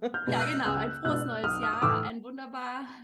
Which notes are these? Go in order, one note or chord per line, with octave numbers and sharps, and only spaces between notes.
F6 G6
B2 G#3 B3 D4
E6 F#6
C#2 E6 F#6
B2 G#3 B3 D4 E6 F#6
B1 D#6 F6
D#6 F6
D#6
A2 E3 A3 D6 E6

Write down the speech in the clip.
Ja, genau, ein frohes neues Jahr, ein wunderbar